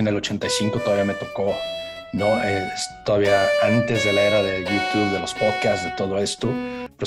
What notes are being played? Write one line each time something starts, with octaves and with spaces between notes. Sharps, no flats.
B4
D5
E5
F#5
D5
C#5
F#4
F#4
B3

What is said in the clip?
en el 85 todavía me tocó, ¿no? Es todavía antes de la era de YouTube, de los podcasts, de todo esto. Pero